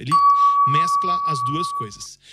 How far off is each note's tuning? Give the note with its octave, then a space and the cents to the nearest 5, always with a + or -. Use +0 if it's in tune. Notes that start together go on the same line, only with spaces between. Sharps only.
C#6 +40